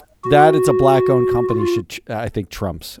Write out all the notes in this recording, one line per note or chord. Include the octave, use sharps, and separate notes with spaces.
F#4
F4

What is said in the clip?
that it's a black owned company should I think trumps.